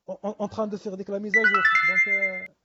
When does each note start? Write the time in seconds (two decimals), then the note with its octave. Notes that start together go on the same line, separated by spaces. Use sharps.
1.34 B6
1.44 F#6
1.54 E6
1.65 A6
1.75 C7